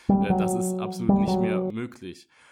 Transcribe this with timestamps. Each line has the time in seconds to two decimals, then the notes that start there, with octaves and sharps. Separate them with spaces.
0.09 G3
0.30 F#3
1.09 G3
1.28 F#3